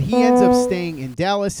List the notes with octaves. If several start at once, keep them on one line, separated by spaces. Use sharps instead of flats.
B3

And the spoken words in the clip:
he ends up staying in Dallas,